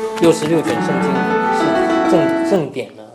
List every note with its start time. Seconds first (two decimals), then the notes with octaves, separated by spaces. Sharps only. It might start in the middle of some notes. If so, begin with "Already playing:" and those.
Already playing: A3
0.52 D3
0.65 E3
0.77 F#3
0.88 G3
1.00 A3
1.15 B3
1.30 A4
1.45 G4
1.60 E4
1.75 F#4
1.90 E4
2.05 E4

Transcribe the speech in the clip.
六十六卷圣经是正正典呢？